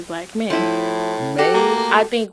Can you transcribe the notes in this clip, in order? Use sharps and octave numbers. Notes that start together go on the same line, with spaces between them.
A2 F3 E4
F#4 G4 A4
A#3